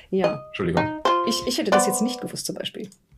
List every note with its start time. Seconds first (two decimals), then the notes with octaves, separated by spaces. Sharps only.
0.24 D#5
0.77 D#4
1.05 F4 C5
1.72 B3 C5 D5